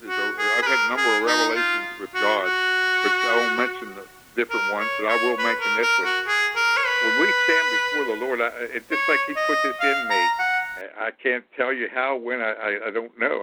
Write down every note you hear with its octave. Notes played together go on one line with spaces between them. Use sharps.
F#4
G#4
B4
A#4
G#4
D#4
F4
F#4
F#4
A#4
C#5
C#5
B4
A#4
A#4
F#4
G#4
A#4
C#5
B4
C#5
D#5
F5
A#5
F#5